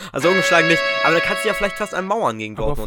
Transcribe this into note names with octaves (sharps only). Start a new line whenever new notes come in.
C#5 E5